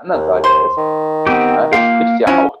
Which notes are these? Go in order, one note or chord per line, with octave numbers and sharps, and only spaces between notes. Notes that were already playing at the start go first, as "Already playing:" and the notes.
D#2
C5 C6
D#3
B3 C4 G4
A#3 F4 G4 F5 G5
F3 F#3 C#4 E4 C#5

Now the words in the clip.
anderen Seite besser. Ja, das spricht ja auch